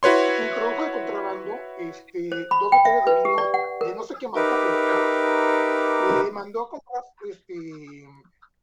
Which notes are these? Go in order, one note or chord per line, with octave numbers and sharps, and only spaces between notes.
E4 F#4 B4 C#5 C6
C5
B5
G5
E5
B4
G4
D5
F#5
A#4
D#4 G4 A#4 B4 E5 D6